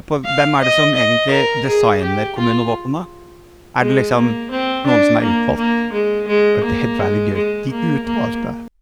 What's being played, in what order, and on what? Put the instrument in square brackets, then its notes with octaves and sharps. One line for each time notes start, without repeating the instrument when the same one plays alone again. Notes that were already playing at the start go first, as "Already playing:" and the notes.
[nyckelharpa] F5
D#5
D#5
A#4
G#4
G4
F4
G#3
A#3
C4
D4
A#3
A#3
G#3
G#3
A#3
G#3
G#3
A#3
A#3